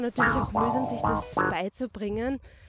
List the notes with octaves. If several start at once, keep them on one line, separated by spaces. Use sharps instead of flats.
C#3 E3 G#3 A#3 A4 A#5
G2 B2 D3
G#2 D#3
B4
G1 D3 F#3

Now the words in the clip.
natürlich auch mühsam, sich das beizubringen.